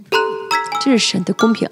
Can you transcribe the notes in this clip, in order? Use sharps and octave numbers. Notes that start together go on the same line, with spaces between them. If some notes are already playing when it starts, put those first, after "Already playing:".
G4 A4 A#5 C6 F#6
A#5 E6 G#6 B6
G#5 E6
D6 F6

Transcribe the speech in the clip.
这是神的公平。